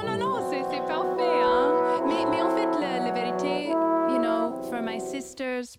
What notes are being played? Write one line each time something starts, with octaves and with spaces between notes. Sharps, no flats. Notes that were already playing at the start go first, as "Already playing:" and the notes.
Already playing: A2 E3 G3
E2 B2 F#3 C4 F#4
F#3 B3 E4 B4
F#3 C4 E4 A4
E2 B2 F#3
F#3 A3 E4
E2 C3 F#3 C4 F#4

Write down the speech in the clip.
non, non, c'est, c'est parfait, hein. Mais, mais en fait, la, la vérité, you know, for my sisters,